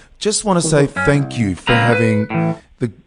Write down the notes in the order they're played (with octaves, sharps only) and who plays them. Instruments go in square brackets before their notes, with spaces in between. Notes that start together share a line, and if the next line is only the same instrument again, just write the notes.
[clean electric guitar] F#2 C#4
C2
C#2 A#3 C4 B4 A#5
B4
A2 E3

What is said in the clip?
just want to say thank you for having the